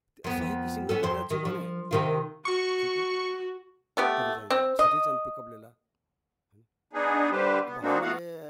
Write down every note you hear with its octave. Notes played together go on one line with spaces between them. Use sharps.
F2 B3
B3 C#4 A4
F2 C5
D#3
F3
C3 D#3 F4
F#4 C#6
A3 B3 G4
C4
D#5
B3 D4 D#4 G#4
D3 G3 G4 B4 C5
B3
G#3 A#3 C4 D4 D#4 F#4
A3 B3 F#4 F5 F#5